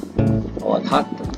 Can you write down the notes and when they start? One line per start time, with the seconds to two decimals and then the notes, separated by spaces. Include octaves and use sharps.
0.19 A2 C#3